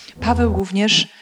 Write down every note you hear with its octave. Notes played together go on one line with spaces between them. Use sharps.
E2